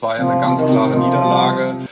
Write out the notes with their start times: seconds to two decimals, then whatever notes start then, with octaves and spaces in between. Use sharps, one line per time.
0.17 C3 F3
0.44 C3
0.57 D#3
0.69 C3
0.94 C3 F3
1.19 G3
1.45 C3
1.71 G3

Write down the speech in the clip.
war ja eine ganz klare Niederlage.